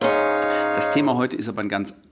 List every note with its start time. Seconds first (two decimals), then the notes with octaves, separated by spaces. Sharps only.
0.01 G#2 C#4 D#4 C#5 F5